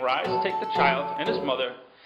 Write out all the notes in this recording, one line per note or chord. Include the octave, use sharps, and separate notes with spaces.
F#4
B2 F#3 B3 A4
A4
A4
D2 C3 F3 A4
D2 C#3 F#3 B3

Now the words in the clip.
Rise, take the child and his mother,